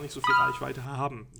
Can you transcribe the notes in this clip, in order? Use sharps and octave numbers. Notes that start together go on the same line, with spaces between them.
B5 D#6 F6